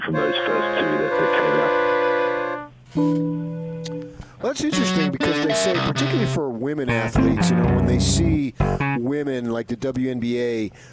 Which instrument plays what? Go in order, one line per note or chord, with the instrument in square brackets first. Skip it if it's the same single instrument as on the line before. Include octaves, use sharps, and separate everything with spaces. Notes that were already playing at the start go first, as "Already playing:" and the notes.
[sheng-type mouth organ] F4 C5 C#5
[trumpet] G#3
[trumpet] D4 [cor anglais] B4
[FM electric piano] E3 D4 B4
[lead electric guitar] F#3
D4 A4
A#4 E5
C2
C3
[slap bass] A#2
G1 C4
G2 F3
C2 F#2
F#1
C#3